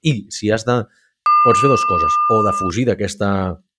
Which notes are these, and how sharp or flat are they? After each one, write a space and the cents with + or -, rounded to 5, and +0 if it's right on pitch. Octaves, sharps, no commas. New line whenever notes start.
D6 +40